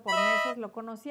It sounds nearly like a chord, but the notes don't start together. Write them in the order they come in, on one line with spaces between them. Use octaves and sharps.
B5 E5 D#5